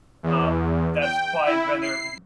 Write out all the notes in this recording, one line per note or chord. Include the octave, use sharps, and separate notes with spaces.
E2
G5
E4
C7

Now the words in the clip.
Um, that's probably been their